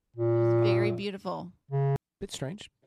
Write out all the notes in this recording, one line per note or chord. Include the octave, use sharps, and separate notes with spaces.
A#2
C#3